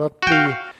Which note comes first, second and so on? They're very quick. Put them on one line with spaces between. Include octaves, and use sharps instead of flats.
F#4 G5 F5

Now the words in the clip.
att bli